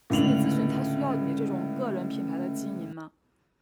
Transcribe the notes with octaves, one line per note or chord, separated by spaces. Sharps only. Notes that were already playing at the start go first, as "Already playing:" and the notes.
C#2 A2 D3 F7 F#7